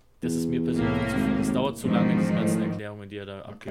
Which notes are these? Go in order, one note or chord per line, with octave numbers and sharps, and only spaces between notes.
E2
C2 A2 A#3
G#1
E1 G#2 D#3 F3
A2